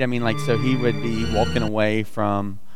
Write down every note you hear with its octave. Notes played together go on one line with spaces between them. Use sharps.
D3 G#3 D6
D2 E3 A#3 F6 F#6